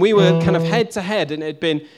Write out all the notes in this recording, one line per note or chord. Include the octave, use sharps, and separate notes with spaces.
E3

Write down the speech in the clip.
we were kind of head to head, and it had been